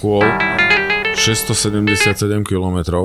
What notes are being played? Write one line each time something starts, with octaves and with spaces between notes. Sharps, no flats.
F#2 D#3 G3 E4
E4
F4
G#4
G4
G#4
A4
A4
A4
G#4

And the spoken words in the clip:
kôl, Áno. 677 km.